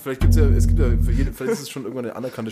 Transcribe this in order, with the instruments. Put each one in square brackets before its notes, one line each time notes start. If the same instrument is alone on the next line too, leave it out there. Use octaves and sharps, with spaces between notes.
[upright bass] F1 D#2